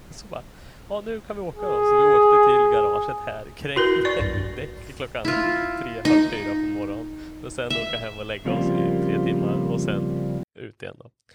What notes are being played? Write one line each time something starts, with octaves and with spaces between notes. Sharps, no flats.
G#4
E4 F#4 A#4 B4 A#6 C7
D5 C#6
B1 G2
E4 F4
D#4
E5
C#3 F3 G3 A#3 C4 F4